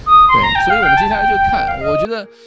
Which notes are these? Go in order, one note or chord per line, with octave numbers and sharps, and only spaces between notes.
D#6
C6
A#5
G5
F5
G5
A5
G5
G5
F5
D#5